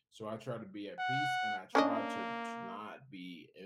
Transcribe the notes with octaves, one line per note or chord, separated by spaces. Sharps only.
F#5
A#3 C#4 D4 D#5